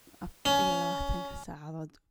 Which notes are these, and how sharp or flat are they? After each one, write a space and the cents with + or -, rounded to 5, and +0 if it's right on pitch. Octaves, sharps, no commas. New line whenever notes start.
C#4 +20